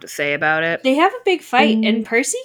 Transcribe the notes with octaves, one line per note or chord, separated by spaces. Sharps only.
A3